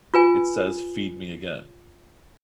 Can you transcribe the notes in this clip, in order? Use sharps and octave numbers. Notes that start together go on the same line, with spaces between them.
F4 B4 G#5